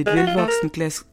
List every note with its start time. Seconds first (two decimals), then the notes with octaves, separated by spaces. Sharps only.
0.06 G#3
0.17 F#4
0.27 F4
0.37 A3
0.48 A#4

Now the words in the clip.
et velvoksen glas